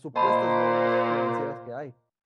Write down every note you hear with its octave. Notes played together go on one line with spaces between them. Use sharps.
A#2 A#3 C5 D#5 A5 B5